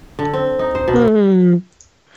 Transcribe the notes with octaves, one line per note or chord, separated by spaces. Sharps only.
D3
C4
D#4
C5
B2